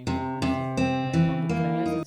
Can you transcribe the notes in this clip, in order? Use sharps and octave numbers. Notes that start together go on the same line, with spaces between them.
C3
C3
C4
E3
A#3
D#4